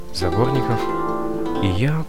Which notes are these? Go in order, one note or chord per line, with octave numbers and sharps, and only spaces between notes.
E3 G4
G4
A3
E4
A2 G4
A4
A2 G4
F4
E3 D4
A3
A2
A2
B3
D3 C4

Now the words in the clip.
Заборников, и я